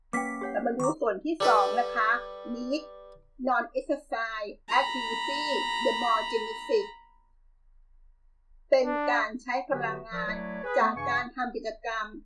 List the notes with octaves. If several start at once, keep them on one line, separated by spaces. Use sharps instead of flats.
F#3 A#3 C#4 B4 G5 D6 B6
G4 C#5 F#5
D#3 A#5 C#6 D6
G3 A4 B4
A#5 B5
D4
D3 F#3 B3 F#4 G4 B4
F3 A#4 D5
F#3 A3 E4 B4 C#5 D5
G#4 B4
A3 B3
G2 C#3 E3 G#5 C#6